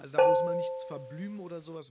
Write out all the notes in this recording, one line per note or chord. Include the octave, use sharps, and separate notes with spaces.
C5 A5